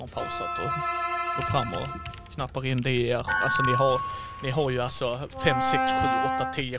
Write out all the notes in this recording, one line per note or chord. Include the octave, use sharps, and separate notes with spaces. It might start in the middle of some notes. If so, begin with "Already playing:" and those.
F4 E6
A5 C#6 F#6 G6 A#6
C4